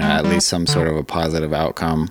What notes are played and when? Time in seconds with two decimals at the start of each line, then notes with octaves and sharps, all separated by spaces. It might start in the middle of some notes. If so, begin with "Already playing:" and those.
0.02 G#3
0.24 G3
0.68 D3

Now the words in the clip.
know, at least some sort of a positive outcome.